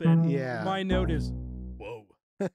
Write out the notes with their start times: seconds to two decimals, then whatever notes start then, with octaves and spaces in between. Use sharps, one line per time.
0.05 E3
0.91 B1